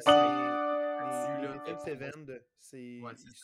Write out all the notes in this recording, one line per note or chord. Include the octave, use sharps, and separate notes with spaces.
D4 D5 F#5 D#6 F#7